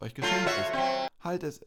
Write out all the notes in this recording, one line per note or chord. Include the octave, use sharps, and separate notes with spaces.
F#3 A3 F4
F#4 C#5 E5
F#3 C4